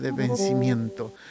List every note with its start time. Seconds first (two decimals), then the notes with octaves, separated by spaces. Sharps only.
0.07 C#4
0.17 G#3
0.28 B3
0.38 G3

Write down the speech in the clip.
de vencimiento.